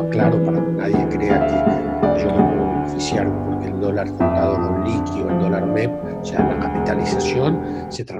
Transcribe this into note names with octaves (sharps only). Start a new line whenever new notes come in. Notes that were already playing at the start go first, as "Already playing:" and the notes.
Already playing: E3 D5
E3
E3
D2
D2 F5
E5
F5
D2
D2 D5
D2
D3
G1
D3
D3
F2 E5
F2
D3
F3
D3 D5
E1
D2
E1
E1 G4
D3